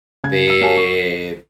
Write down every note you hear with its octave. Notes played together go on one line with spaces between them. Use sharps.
C#3 G#6
E6 D#7
G4 C#5 F5 G#5 A5
C#6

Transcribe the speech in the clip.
de,